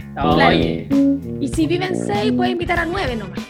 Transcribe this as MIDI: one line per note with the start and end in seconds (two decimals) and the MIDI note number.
0.23 0.78 40
0.91 1.13 61
1.23 1.56 46
1.58 1.87 50
1.89 2.11 34
2.23 2.52 59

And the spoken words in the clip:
Oye. Y si viven 6, puede invitar a 9 nomás.